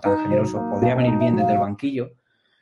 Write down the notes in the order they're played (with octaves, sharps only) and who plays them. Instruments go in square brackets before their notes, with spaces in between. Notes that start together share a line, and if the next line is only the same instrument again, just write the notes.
[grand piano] D#4 [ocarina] B4
[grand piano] F#3 [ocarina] C5
[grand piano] A#3
[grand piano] B2 [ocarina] F5
[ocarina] D#5
[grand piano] D#4
[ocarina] E5
[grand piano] F#3
[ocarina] F5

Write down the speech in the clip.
tan generoso. Podría venir bien desde el banquillo.